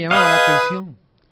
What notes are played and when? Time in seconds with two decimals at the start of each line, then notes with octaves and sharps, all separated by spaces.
0.11 G#4 B4 D#5 F5 D#6